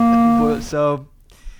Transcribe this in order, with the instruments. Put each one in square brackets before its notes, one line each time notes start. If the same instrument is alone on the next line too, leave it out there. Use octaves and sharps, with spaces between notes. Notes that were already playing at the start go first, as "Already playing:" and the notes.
Already playing: [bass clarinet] A#3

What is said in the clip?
you boy. So,